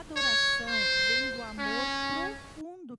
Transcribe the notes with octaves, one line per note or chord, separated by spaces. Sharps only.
C#5
C5
C#4